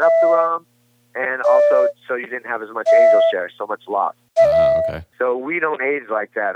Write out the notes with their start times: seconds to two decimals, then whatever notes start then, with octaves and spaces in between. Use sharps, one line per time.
0.02 E5
1.44 D5
2.86 E5
4.37 E5
4.45 D5
4.52 E5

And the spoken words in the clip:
up the rum, and also so you didn't have as much angel share, so much loss. Ah, okay. So we don't age like that.